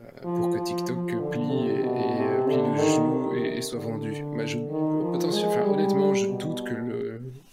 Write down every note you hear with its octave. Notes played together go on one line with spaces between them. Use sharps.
F3
F3
F3
D3
C3
B2
C3
D3
D#3
C3
D3
D#3
F3
G#3
G3
B2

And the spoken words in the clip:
pour que TikTok plie et, plie le genou et, soit vendu. Bah, je, potentiel, enfin, honnêtement, je doute que le,